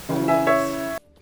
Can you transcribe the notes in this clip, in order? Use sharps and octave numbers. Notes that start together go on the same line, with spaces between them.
C#3 E3
E5 G#5
C#5 E5